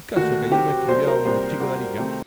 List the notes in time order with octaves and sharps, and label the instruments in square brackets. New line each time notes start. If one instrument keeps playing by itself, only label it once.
[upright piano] D#2 D3 A3 [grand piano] F#4
[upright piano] C3 F#3 C4 [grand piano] G4
[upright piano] D2 D3 F#3 A3 [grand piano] C5
[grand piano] A#4
[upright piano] C2 A#2 G3 [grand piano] C5
[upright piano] A#2 G3 A#3 F#4
C3 D#3 A3